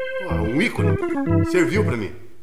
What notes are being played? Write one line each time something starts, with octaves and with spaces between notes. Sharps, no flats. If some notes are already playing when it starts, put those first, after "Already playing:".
Already playing: C5
E2 E3
G2 E3 G#4
G4
F4
E4
C#4
G2 E3 E4
G2 E3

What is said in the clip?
Porra, um ícone. Serviu para mim.